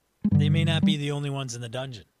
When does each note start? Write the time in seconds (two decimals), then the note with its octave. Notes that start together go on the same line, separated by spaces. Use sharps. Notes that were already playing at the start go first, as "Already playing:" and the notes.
0.24 G#3
0.31 G2 D3 G3
0.83 G3